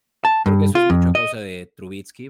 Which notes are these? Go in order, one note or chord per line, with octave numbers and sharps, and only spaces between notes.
A5
G2
F4
F2
D#5